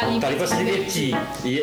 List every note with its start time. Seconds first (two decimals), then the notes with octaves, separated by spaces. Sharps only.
0.02 A2 C3
0.51 A2 A#3 D4 A#5
1.13 E3 C#4 D#4